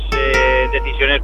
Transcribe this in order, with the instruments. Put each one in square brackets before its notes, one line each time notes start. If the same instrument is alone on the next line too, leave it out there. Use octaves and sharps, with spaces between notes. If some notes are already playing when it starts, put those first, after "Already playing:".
[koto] A4
A#4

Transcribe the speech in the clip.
eh, decisiones